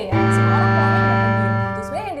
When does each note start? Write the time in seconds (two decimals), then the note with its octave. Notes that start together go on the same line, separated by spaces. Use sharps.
0.12 A2 G3